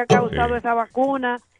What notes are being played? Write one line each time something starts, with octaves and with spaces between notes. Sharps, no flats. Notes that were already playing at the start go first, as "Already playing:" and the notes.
D3 F3 G#3 C#5